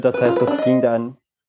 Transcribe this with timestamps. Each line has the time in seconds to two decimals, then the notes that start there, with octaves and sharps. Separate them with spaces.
0.14 B4
0.25 F4
0.36 B4
0.47 D4
0.58 D#5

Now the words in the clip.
Das heißt, das ging dann,